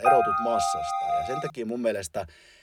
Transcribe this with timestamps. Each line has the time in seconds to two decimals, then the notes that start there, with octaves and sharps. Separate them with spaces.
0.05 F5 G5 D#6